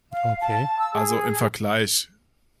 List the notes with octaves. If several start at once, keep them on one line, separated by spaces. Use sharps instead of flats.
F5
A5
E6
G#4